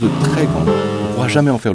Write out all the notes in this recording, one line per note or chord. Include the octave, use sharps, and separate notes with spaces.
E2 C#3
D3
G#2 G3 A4 C5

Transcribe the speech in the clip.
de très grand. On ne pourra jamais en faire